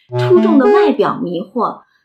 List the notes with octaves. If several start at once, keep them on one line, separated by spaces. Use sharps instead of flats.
B2
A3
G#4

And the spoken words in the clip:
出众的外表迷惑。